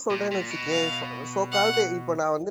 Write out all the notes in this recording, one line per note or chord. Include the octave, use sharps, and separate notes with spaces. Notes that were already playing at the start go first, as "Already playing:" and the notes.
A#2
A#2
B2
F5
F#5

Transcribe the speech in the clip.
சொல்றேன்னு வச்சுக்கேன். சோ கால்டு இப்ப நான் வந்து